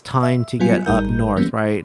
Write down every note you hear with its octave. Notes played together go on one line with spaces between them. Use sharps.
E5
F#3 G3 B3 F4 G#5 C#7
G#1 G3 D#4 A#4 G6
E3 F#3 G3 A#3 B3 C#4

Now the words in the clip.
time to get up north, right?